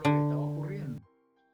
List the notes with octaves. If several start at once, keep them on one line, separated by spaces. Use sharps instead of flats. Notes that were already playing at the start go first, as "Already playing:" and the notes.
D3